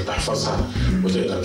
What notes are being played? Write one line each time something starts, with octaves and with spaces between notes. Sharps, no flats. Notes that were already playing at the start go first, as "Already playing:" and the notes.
D#3
B3
B1
F#3